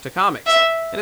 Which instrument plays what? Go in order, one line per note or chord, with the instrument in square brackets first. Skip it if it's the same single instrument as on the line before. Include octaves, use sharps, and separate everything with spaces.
[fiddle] E5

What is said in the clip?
to comics. And